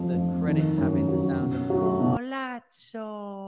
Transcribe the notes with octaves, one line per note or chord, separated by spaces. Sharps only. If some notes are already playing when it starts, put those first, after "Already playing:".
Already playing: F2 F3
F2
D#3
F#2
F#3
B2
F#3
B2